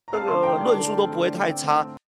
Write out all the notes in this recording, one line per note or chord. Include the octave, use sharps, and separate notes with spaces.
A#5
C4 F5 A5
D3 A5 C6
A3 G5 A#5
D3 D5
D3 D5
A3
C4
D3
D3
C4
C4
C4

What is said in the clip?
这个论述都不会太差，